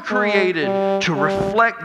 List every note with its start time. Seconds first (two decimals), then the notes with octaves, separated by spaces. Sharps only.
0.11 G#3
0.63 G3
1.16 G3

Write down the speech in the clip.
created to reflect